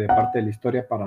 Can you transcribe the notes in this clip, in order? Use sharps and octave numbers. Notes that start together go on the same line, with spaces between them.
F#5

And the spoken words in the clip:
de parte de la historia para